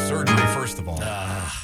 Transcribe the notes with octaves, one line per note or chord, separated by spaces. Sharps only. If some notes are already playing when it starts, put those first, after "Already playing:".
Already playing: G2 D4 E4 A4
A2 G#4 A#4
G#2 G#4 A#4